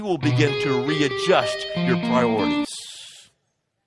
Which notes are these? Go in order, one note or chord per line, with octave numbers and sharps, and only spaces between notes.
B2
G#4
G4
G4
D#5
F3
A#3
D4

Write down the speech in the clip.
will begin to readjust your priorities.